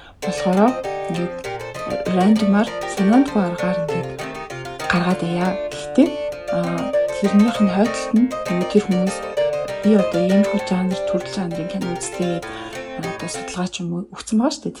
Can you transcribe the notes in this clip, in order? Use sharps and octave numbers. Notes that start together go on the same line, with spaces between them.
D3 A4 C5
A#4 D5
F3 C4
C5 D#5
D3 D#4 G4
F3 C4
A#2 G4 A#4
A4 C5
F3 A3 C5 D#5
D5 F5
A#2 C5 D#5
A#4 D5
F3 A3 A#4 D5
F3 A#4 D5
G4 A#4
A3 D4 G4 A#4
G4 A#4
F3 A4 C5
A3 D4
C3 F4 A4
F4
D#3 A3 C4 D#4 G4
D#4 G4
C3 F4
F4
D#3 A3 C4 D#4
D#4
D3 F4
A3 D4
D3
A3 D4
F3
D5 F5
C4 D#4
A#4 D5
F3 A#4 D5
A4 C5
C4 D#4 G4 A#4
A4 C5
F5
A#2 C5 D#5
A3 C4 D#4 A#4 D5
A#2
C5 D#5
A3 C4 D#4 A4 C5
A#4 D5
D3
A#4 D5
G3 A#3 D#4 A4 C5
A4 C5
D3 A#4 D5
C5 D#5
G3 A#3 D#4
A#4 D5
A2 C5 D#5
D5 F5
G3 D4 A#4 D5
A4 C5
A2
G3 D4
C3
G3 C4
C3 G4 A#4
A#4
F4 A4
G3 C4
F4
A2 F4
A3 C4
A2 D#4 G4
D#4
A3 C4 F4